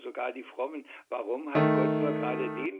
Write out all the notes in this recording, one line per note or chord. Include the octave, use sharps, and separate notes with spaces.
D#3 A3